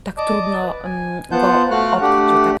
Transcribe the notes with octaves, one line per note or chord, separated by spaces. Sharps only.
D5 D#5 A5 D6
B4
G#5
B3 F4 C5 F#5 A5 G6
A3 F#4 F5 F#5 F6 F#6
A3 D4 G4 F#5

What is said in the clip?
tak trudno um, go odkryć, że tak